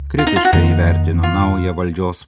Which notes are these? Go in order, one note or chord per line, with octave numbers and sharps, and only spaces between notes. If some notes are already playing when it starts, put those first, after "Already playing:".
Already playing: C#2
F4
D#4
F4
F#4
F2 D#3 A#3 D#4
F4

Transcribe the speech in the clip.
kritiškai įvertino naują valdžios